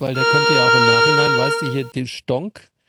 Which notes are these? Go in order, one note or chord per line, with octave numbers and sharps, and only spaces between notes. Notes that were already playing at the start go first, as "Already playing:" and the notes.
A#4 F6